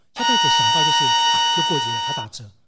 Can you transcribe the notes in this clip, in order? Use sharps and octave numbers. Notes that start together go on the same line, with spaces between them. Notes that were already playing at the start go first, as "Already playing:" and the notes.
A#5 F#6